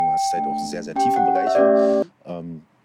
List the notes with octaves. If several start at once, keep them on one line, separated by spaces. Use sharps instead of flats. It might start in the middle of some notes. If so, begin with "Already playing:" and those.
Already playing: G5
A3 D4 A4
C#4 G4 G5
F#5
C#5
E5
A3 C#4 G4 D5